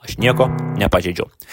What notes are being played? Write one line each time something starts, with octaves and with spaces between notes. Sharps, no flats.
B2 D#3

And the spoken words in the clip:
Aš nieko nepažeidžiau.